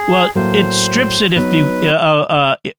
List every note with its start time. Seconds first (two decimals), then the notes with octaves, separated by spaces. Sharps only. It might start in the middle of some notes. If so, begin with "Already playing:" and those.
Already playing: G#4
0.35 A2 F#3 A#3 C5
1.36 F#3 B3 D#4 B4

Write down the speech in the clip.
Well, it strips it if you uh, uh,